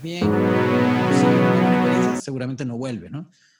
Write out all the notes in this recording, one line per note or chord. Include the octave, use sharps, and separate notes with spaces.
G#2 B2 F#3 B3
C#3